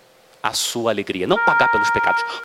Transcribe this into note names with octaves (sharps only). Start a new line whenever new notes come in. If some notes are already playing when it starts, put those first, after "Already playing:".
A#4